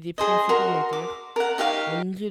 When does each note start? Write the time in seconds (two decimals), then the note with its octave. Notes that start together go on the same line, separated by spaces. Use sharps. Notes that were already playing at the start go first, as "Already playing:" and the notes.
0.18 G#4 C5 D#5
0.49 F#4 A#4 C6
0.93 D6
1.36 A#4 F#5
1.58 D#4 G4 C#5 F5